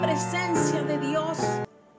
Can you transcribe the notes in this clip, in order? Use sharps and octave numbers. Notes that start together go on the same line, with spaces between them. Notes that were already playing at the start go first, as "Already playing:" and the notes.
Already playing: A#2 F#3 A5
D3 F3 G#3
B2 G#3 G#5